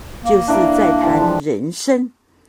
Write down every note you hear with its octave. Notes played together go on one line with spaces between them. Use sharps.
A#3
D4 E4 A#4
E3 G3 A5
F3 G#3